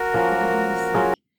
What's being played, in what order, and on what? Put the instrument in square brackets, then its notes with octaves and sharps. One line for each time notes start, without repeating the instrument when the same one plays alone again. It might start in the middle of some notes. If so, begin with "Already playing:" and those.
Already playing: [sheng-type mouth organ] F#4 A#4
[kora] F3 A#3 C#4
F#3 C#4 F4 G#4